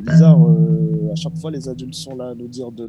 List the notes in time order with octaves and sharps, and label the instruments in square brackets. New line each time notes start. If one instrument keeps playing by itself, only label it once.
[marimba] D#3 E3